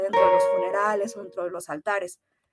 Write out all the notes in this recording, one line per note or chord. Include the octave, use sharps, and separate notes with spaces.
A#4 C#5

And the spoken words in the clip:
dentro de los funerales o dentro de los altares.